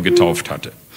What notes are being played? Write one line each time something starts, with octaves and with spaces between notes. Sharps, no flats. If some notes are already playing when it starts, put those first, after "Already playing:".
F4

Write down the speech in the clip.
getauft hatte.